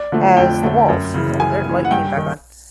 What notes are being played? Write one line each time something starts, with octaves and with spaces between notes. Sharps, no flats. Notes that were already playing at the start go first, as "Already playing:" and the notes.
Already playing: D5
D3 F3 A3
F2 G5
D3 F3 A3
F#2
C#3 E3
F#2 G#5
C#3 E3
F#5
G2 G5
D#3